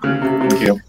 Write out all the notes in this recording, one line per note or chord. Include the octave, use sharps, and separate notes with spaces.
C#3
C3
C3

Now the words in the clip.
Thank you.